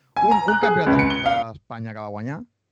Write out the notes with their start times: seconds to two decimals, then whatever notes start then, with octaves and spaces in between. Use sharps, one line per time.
0.16 G#5
0.31 A#5
0.48 F#6
0.63 G#4
0.86 C#2
0.99 C#7
1.10 G7
1.26 F5